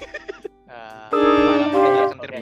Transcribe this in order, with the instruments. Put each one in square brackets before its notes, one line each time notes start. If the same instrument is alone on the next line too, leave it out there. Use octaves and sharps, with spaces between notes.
[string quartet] D4 D#4 [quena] G#4 [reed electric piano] A#4 D#6 E6
[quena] G4 [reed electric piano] D5 F5 C6